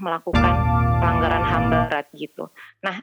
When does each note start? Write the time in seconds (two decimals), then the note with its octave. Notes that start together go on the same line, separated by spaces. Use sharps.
0.33 G#1 D#2 A#2 F5 A5 D6